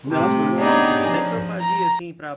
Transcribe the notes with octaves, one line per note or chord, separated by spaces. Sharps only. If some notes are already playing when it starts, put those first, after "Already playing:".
A2 C3
B3 D4 D#4 G4 G#4 C#5
F3
A#5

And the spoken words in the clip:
Como é Não, que o senhor, nossa, Como é que o senhor fazia, assim, para